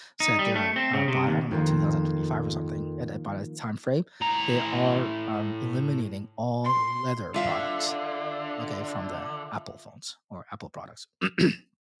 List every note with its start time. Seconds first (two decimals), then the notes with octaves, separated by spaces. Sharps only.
0.20 D#4
0.39 G3
0.55 A3
0.76 C4
0.93 C#3
1.08 C3
1.27 D#2
1.51 F2 D#3 F3 A#3
4.21 A2 A#5
6.65 C6
7.34 D3 F4 E5 F5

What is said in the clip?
said they're uh, by I don't know 2025 or something. At, by the time frame, they are um, eliminating all leather products, okay, from the Apple phones or Apple products.